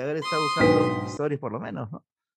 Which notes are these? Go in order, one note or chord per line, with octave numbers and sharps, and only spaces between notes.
C6 D#6
B1 G#2 D4 B4 G#5 B6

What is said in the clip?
haber estado usando stories por lo menos, ¿no?